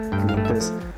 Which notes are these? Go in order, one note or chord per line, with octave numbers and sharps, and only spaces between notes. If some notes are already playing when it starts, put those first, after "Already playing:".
Already playing: A3
G2 G5
F5
A3
E5
F3